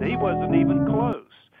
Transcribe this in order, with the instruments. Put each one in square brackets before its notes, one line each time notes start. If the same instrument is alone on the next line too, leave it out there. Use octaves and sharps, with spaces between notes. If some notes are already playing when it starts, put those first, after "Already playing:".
Already playing: [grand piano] E1 G#3
[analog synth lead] F#4
[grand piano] D4
[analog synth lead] F#4
[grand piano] C#3 [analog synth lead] E4
[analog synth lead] D4
[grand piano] D2
[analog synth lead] A3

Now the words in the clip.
He wasn't even close